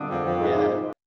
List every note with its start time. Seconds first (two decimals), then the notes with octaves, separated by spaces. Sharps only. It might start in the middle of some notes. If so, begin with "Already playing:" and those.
Already playing: D3 D6 D#6
0.09 F2
0.25 F2
0.40 G#2
0.56 G#2